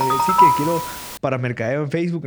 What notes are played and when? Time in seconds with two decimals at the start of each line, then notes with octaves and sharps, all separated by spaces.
0.01 A#5
0.10 D#6
0.20 A#5
0.29 E6
0.38 B5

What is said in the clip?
Eh, Sí, que quiero para mercadeo en Facebook.